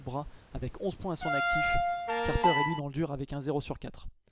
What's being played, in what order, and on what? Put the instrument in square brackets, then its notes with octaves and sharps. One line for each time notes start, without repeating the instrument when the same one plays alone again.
[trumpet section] F5
A#3 A#4 A5
[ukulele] A5 [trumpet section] B5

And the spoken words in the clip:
de bras, avec 11 points à son actif. Carter est lui dans le dur avec un 0 sur 4.